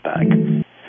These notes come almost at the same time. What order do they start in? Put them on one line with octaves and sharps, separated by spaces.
E3 D#3 A3 F#3